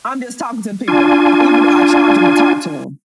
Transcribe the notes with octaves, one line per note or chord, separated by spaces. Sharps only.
D4 F4 G#5